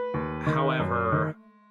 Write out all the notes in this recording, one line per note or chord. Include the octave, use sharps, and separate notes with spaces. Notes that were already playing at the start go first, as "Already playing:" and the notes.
Already playing: B4
D#2
D#3
F#2
D#3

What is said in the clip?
however,